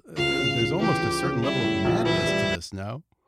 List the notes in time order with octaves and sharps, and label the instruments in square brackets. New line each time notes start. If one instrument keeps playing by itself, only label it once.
[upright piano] C#2 [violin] F5
[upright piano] C#3
C#2
[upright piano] E3 [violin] G4
[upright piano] C#2
C#3
[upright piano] G3 [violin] E4
[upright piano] A2
A#1
[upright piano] E3 [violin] E4
[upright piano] G3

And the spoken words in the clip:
Uh, there's almost a certain level of madness to this now.